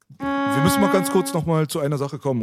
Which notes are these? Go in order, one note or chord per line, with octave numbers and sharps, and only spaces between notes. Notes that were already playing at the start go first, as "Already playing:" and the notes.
C#4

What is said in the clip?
wir müssen mal ganz kurz noch mal zu einer Sache kommen.